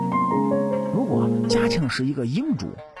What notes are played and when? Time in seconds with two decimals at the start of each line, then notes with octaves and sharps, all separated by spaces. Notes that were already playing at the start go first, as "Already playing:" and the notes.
Already playing: C3 F#3 A#3 A#5
0.12 C6
0.31 C#3 G#3 A#5
0.51 C#5
0.71 C5
1.11 A#2 G#3
1.50 A#4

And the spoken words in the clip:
如果嘉庆是一个英主，